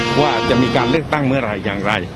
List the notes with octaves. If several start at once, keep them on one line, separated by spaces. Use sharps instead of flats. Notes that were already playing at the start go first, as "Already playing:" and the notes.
Already playing: A#2 A#3
A#2
C2
A#2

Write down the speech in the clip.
ว่าจะมีการเลือกตั้งเมื่อไหร่อย่างไร